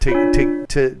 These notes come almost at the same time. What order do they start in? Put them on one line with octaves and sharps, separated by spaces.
F4 C#5 D4